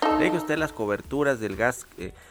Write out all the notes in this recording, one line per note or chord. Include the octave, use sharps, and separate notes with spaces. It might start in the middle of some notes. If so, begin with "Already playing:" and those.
D#4 A4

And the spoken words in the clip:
Deje usted las coberturas del gas, eh,